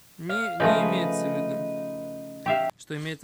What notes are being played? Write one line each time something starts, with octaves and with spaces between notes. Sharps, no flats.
F5
C#3 F3 A3 D#4 B4
G4 E5 F5